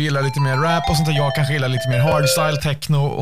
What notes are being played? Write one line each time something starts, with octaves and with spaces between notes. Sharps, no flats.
A5
B5
A5
F5
G5
E5
E5
E5
D5
C5
C5
D5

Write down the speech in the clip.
gillar lite mer rap och sånt där. Jag kanske gillar lite mer hardstyle, techno,